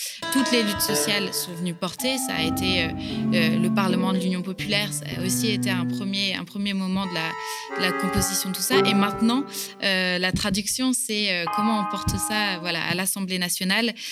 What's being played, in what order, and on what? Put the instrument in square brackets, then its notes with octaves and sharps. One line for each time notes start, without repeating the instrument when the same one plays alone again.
[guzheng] E4
D#4
E4
D3
[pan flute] C4 [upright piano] E5 G#5
[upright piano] F#1 C2 G#2
[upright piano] C#3 F#3 [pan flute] A3
[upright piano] C4 B4
[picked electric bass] D3
B2
[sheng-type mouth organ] A4 A#5 B5
C#4 G4 G#4
[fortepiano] G3 G4 A4 E6
[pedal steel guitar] D#4 G#5 C6 D#6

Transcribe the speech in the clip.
toutes les luttes sociales sont venues porter. Ça a été le Parlement de l'Union populaire, aussi été un premier, un premier moment de la, composition de tout ça. Et maintenant, euh, la traduction, c'est euh, comment on porte ça voilà, à l'Assemblée nationale,